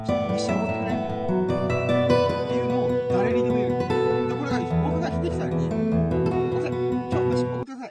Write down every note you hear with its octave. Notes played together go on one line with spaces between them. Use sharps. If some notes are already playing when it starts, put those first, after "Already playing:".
Already playing: A2
B3 D5
A2
F#3 E5
A2
B3
A2
F#3
B2 D5
B2 E5
B3 D5
B3 B4
B2 B4
B2
B3
B3
B2
B2
B3
B3
B4
B2 A4
B2
B3
B3
E2
A3
E2
B2
E2
A3
E2
B2
A4
B2 F#4
B2
B3
B3
B2
B2